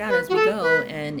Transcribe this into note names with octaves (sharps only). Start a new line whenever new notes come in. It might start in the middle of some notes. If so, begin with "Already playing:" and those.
B4
F#4
A4
B4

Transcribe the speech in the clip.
out as we go. And